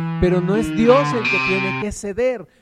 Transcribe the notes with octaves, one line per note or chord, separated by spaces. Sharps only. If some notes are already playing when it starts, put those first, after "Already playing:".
Already playing: E3
D#3
C#3
D3
B2
C3